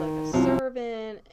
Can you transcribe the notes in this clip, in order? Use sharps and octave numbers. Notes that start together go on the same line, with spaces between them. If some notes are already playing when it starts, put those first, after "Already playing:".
Already playing: D#3
C2 C3 F3 F#3 C#4